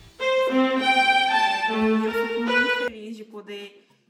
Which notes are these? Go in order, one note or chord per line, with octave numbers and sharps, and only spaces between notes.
C5
C4
G5
A5
A3
A#4
B4